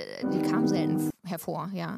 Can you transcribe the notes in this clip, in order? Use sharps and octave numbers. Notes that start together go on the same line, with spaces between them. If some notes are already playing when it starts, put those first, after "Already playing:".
D#3 G3 B3
D#3 G3 B3